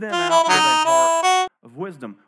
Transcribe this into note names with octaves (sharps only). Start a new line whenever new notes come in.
F4
E4
E4
F#3 D#4
E4
F#4